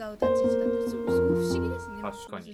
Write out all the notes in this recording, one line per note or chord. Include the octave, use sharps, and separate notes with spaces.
A#3 C5
A#3
A#3
A#3
F2 A#4
F3
F2